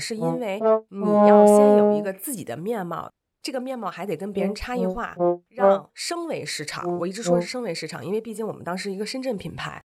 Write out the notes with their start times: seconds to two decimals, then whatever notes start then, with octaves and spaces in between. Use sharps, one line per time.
0.19 E3
0.61 A3
1.03 G#3
4.35 G3
4.76 F#3
5.17 F3
5.59 G3
6.83 F3
7.26 F3